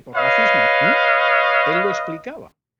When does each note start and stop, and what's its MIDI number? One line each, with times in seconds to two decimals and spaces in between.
0.15 2.22 71
0.15 2.22 73
0.15 2.22 75
0.15 2.22 77